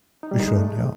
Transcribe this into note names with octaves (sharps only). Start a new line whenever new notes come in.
D#4
G3
D#4
G#3
A3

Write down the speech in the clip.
Ich schon, ja.